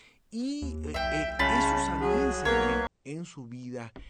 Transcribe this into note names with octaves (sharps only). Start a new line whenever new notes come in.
D#2
B1 E5 G5
C2 C#3 G#3 C#4 F4 A5 B5
F#3 G#4
B1 A#3 B3 A#4 C#5